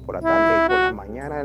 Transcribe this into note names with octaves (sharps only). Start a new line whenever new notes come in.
E4
F#4